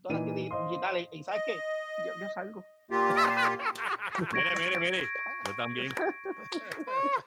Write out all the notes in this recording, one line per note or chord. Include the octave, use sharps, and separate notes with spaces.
A#2 E3 D#4 D#7
C5 D#5 F5 C6
D#5
A#2 A#3 F4 G4
C#6 G#6 A#6 D7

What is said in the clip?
todas las tiendas digitales. ¿Y sabes qué? Yo, yo salgo. Mire, mire, mire. Yo también.